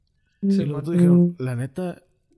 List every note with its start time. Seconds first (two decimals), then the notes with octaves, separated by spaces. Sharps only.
0.43 G3
0.94 F3